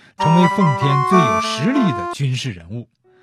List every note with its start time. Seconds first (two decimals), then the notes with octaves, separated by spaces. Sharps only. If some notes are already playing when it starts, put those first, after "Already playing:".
0.19 G3 A#5
0.43 B5
0.50 G3
0.60 C6
0.66 B5
0.80 F#4 B5
0.89 C6
1.12 A3 D6
1.43 A3
1.74 F4